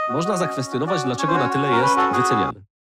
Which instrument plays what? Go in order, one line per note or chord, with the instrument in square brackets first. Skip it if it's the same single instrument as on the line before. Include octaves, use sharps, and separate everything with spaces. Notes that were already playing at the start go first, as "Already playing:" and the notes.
Already playing: [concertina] D#5
F#4
F#4
C#4
C#4
F#4
F#4 D5
C#4
C#4 C#5
C5
F#4 C#5
F#4
C#4
A#4
C#4 B4
F#4 A4
F#4 G#4
C#4